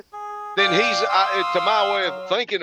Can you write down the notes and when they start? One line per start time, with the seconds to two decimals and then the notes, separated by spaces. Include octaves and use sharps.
0.13 G#4
0.58 D5 F5 G5 D6
1.09 F5 C6 D#6 E6
2.01 F#3